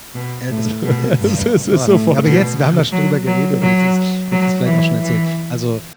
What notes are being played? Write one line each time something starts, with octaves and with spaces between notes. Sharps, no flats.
B2
A2
B2
G2
A2
B2
F#3
F#3
F#3
F#3
E3
E3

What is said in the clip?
Äh, das, äh, Es ist sofort aber jetzt. jetzt, wir haben ja schon drüber geredet, jetzt ist, jetzt ist vielleicht auch schon erzählt. Also,